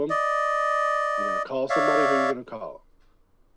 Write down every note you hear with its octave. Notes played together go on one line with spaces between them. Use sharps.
D5 D#5
C#5 D5 E5 F5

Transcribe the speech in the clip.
them? You gonna call somebody? Who you gonna call?